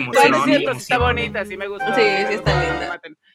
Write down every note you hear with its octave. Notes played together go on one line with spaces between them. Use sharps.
A#3 B6
E2 G#3
D#3 C5 G5
C#2 D3 D4 D#4 B4 F5 F#5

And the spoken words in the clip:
Bueno, emociona es y cierto, sí está bonita, sí me gustó. Sí, me sí está gustó, No me linda. maten.